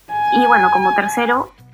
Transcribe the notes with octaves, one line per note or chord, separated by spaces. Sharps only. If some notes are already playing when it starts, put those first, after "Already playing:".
G#5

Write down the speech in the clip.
y bueno, como tercero,